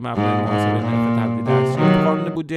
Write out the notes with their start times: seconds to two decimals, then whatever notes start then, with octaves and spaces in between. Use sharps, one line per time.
0.16 G#2
0.48 G#2
0.81 A#2
1.46 C3
1.78 D#3 F#3